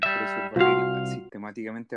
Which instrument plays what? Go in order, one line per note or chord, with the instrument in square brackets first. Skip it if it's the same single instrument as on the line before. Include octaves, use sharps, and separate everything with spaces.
[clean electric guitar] G3 E5
[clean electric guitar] C2 F5 [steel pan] F4 F#4